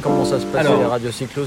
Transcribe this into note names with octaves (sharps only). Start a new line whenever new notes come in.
G3 D4 F4 A4
G3 D4 F4 A4